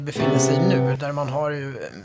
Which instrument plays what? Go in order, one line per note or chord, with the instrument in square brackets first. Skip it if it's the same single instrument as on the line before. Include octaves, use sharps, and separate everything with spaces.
[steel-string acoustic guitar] C3 B3 [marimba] C#4 G4 G#4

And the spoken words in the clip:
befinner sig i nu, där man har ju eh,